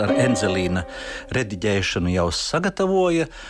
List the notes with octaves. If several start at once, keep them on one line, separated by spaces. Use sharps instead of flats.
C4 C#4 G4 D#5 A#5